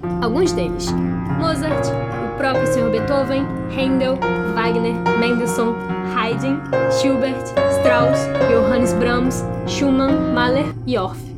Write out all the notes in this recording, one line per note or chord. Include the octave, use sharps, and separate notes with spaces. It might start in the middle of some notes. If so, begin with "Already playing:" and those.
F3
F3
F2
C#3
A#2 C#5
A#2
D#3 C5
G#2
F2
F#3
F3 A#4
F3
F#3 A#4
F#3
F#3
C#3
A#2 C5
A#2
F#2 C#5
D#5
C#3
C#5
C#5
F#2 C5
F3
A#2
F#3
F2 D#4
D#3